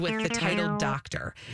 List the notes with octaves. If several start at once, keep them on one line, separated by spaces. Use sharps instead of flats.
A3
A3
A#3
E3
G#3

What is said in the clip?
with the title doctor